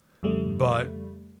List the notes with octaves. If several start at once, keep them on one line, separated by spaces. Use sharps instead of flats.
F2 C#3 G3 A3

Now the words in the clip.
but